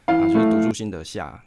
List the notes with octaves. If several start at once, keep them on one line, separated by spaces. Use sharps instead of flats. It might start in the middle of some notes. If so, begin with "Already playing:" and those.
E3 F5
A3